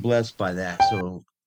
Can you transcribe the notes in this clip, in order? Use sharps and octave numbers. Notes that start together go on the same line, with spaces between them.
G5